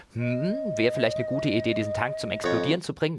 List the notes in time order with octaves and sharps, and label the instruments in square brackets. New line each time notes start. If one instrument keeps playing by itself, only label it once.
[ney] D#5
[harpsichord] F2 C#5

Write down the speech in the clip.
Hm, wäre vielleicht eine gute Idee, diesen Tank zum Explodieren zu bringen.